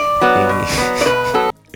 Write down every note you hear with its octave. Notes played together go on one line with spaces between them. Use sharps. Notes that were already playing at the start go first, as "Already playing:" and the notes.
Already playing: D5
F#3 B3
B2
F#3 B3
D5
B2 B4
F#3 B3 A4